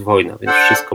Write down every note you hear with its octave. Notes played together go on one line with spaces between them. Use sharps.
D4 A4 C5 F#5